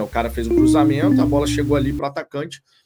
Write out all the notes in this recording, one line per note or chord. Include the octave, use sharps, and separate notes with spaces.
C2
C2
F4
A#2 D#4
A#2
A#2 D4
C4
D4
C2
A#2
C2